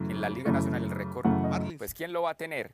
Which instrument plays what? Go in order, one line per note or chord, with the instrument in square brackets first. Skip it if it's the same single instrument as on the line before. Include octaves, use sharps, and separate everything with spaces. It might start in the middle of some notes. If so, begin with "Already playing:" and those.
Already playing: [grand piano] F#2 C#3 E3 A3
F#2 C#3 E3 A3
F#2 C#3 E3 A3 F#5
D#5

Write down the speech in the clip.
En la Liga Nacional el récord, pues ¿quién lo va a tener?